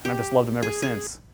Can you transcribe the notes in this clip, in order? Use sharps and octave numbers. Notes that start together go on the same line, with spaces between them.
G4
G#4
G#4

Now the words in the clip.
and I've just loved him ever since.